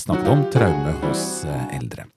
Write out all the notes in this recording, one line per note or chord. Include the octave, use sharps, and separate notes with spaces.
D#3 F#3 F#4
F4 G4
G2 F#4 G#4
E3 G3 C4
G2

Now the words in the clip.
snakket om, traume hos eh, eldre?